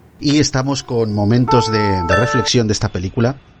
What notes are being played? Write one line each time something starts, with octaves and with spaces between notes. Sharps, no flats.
A4
D5 E6 A6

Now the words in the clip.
y estamos con momentos de, de reflexión de esta película.